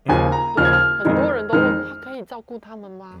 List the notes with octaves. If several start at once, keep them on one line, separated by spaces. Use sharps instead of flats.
D#2 C#3 F3 G#5
A#5
D#2 C#3 F3 F6
G#6
F6
F2 D#3 G#3 D#4
F2 D#3 G#3 D#4 F6